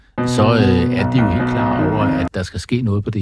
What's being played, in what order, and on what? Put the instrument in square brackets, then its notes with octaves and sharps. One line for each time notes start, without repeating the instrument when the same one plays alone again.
[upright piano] B2
B2
B3
B2
B1
B1
B2
B1
D#3
F2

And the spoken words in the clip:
så øh, er de jo helt klar over, at der skal ske noget på det